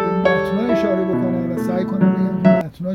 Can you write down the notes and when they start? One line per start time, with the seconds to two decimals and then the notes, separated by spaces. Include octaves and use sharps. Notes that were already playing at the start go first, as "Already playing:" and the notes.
Already playing: G3 A4
0.25 G3 C#5
0.69 E4 E5
1.13 B2
1.57 A3
2.01 F#3
2.45 F#3 E5